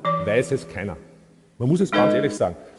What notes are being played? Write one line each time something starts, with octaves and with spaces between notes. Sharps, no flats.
E3 D5
G#3 D#4 A4 B4 D#5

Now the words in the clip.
weiß es keiner. Man muss es ganz ehrlich sagen.